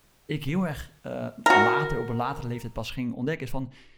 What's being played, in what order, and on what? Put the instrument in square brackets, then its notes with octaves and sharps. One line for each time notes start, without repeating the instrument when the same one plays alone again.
[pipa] F#4 A#4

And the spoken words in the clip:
ik heel erg later, op een latere leeftijd pas ging ontdekken, is van